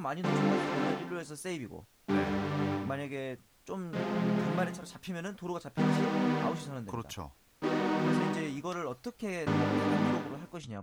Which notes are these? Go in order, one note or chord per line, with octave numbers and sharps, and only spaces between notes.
D3 G3 C4 F4 A4
G2 D3 G3
C3 F3 G#3
D#3 G3 B3
D#3 G3 B3 D#4 F#4
G#2 D#3 G3 B3 D4